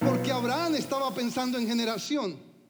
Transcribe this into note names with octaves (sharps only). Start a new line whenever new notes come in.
B1 B2 F3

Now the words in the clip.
Porque Abraham estaba pensando en generación.